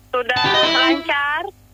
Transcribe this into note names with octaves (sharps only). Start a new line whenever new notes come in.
A5
G4
D#5
E4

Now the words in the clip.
sudah lancar